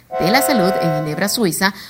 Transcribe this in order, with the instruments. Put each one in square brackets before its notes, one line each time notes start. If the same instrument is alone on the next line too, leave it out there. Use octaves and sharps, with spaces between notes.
[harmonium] C5 E5 F#5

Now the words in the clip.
de la Salud en Ginebra, Suiza,